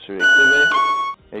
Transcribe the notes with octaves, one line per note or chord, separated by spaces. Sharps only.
F#6
C#6